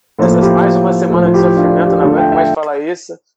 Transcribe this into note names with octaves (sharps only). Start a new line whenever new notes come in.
A2 F3 A#3 F4 A4
E4 G4
A2 F3 A3 F4 A4
F4
E4 G4
D4 F4
E4 G4
D3 A3 F4 A4
E5 G5
E5 G5